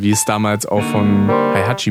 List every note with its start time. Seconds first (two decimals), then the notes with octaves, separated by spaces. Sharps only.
0.13 A5
0.78 D3 A#3 D#4 F#4
1.28 G3 A#4 C5 C6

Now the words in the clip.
wie es damals auch von Heihachi